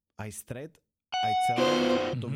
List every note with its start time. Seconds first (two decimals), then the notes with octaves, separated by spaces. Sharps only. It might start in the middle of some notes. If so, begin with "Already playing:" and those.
1.14 F#5
1.58 B3 D#4 F4 F#4 C5 D5